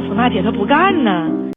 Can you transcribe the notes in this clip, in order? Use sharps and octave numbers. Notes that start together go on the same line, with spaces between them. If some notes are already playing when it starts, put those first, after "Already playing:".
Already playing: F1
F2
A#3
D#3
C2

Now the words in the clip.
冯大姐他不干呢。